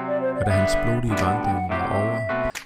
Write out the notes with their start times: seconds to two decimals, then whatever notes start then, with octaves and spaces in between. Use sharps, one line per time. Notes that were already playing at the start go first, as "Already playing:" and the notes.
Already playing: C3 F#3 C4
0.08 D5
0.20 C5
0.34 D5
0.44 F#5
0.49 D3 G3 B3 E5
1.09 D2 D3 G3 B3 D4 E5
1.25 F#5
1.39 G5
1.54 F#5
1.69 A2 F#3 C4 G4 E5
1.79 F#5
1.90 E5
2.29 B2 A3 C4 F#4 B4